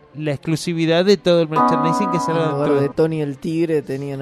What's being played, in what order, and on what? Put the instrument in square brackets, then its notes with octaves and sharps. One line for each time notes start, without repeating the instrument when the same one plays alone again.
[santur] B3 C#4 D#4